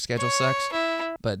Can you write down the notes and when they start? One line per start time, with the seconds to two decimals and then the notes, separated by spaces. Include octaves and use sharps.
0.18 C#5
0.73 E4